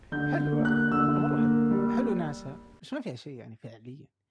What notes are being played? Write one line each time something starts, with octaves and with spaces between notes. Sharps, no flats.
D3 G6
A#3
F#6
D3 E6
A#3
G3